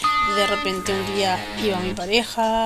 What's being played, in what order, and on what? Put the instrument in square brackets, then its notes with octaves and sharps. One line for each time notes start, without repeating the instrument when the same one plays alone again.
[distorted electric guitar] D4 [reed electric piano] D#6
[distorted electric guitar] G#2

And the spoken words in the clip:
De repente un día iba mi pareja